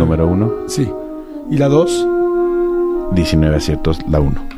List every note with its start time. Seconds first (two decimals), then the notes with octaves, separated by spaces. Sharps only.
0.09 D#4
0.24 F#4
0.39 G#4
0.54 F#4
0.84 D#4
1.14 D#4
1.29 D4
1.44 B3
1.60 F4
2.94 D#4
3.48 F4
3.54 D#4
3.85 D#4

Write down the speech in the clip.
número 1. Sí. ¿Y la 2? 19 aciertos. La 1.